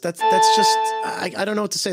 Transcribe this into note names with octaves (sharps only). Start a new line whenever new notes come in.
A3 A5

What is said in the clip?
That's that's just I, I don't know what to say.